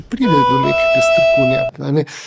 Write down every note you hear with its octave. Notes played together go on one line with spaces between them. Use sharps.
B4
E5